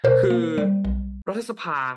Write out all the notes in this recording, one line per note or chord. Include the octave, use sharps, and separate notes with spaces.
B2 A#4 C5
A#3
G3
B1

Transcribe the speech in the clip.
คือรัฐสภา